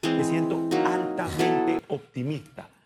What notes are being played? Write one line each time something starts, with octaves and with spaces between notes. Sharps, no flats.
E3 G#3 C4
F#3 A#3 D#4
F#3 B3 E4 A4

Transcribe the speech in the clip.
Me siento altamente optimista.